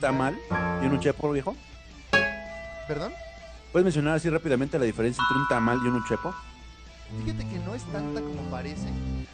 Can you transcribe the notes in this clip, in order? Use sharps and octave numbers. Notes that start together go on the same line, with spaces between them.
A#4
F2 C#4 A4 C6 D6 G#6
C#5 E5 G#5
B5 C#6 E6 F#6 E7
A2
F3
D3
F2
C2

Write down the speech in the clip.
tamal y un uchepo, viejo. ¿Perdón? ¿Puedes mencionar así rápidamente la diferencia entre un tamal y un uchepo? Fíjate que no es tanta como parece.